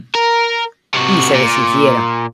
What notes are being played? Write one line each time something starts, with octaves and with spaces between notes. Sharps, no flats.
A#4
C3 F#4
A#2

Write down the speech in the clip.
Y se deshiciera